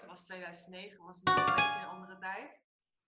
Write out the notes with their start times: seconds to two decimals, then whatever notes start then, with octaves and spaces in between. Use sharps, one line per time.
1.27 F#4
1.37 D5
1.47 F5
1.58 G#5